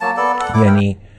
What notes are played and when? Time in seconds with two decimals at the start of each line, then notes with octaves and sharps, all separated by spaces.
0.01 F#3 A#3 A5
0.17 B3 A4 D5
0.40 A4 F#5
0.54 E4 D6
0.67 A#4 G5